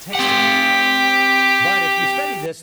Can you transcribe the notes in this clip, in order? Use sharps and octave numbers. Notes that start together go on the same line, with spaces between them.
C4 G4 F#5